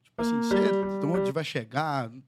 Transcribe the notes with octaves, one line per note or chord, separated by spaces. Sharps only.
A#3
G3
G3
G3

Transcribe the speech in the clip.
Tipo assim, você, onde vai chegar,